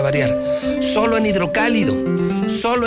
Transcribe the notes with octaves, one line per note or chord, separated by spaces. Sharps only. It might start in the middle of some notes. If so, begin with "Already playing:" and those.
Already playing: D5
C4
C4 D5
D4
C4
D4 B4
C5
B4
C4
G4
F3
F3
G3
A3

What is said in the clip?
variar. Solo en hidrocálido, solo